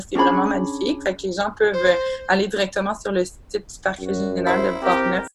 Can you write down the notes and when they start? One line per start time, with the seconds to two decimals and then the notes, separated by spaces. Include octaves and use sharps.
0.15 C#4 D4 G#4 B5
1.73 C5
4.00 F#2 F#4
4.47 E4 C5
4.82 C4 G4 A#4